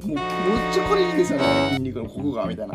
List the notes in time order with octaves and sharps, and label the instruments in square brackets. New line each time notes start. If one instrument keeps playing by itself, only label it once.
[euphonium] D3 [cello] F3 D#4 [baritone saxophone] F#4
[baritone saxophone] E2 [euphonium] C#4 [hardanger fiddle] E5 F#5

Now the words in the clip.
もうむっちゃこれいいんですよね筋肉のここがみたいな。